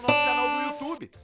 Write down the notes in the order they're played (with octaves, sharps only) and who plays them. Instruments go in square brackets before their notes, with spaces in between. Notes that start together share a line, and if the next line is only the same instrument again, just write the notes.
[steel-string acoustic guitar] D4